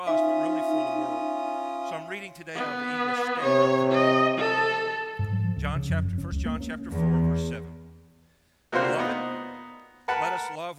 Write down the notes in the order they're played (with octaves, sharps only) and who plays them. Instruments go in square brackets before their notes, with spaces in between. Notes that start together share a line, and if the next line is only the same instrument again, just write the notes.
[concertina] C#4 F4 D#6 [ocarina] D#4 [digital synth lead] E5
[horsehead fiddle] B3
[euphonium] C3 [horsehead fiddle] C#5
[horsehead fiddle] D#5
A4
[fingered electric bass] G#2
F#3
F3
C#2
C#3
F2
F#1
C#4
C#2
A#3
C#4
[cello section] E2
[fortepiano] C3 A#3 D4 F4 F#4 C5
B3 D#4 D#5
A#4 B4 F#5 A5 B5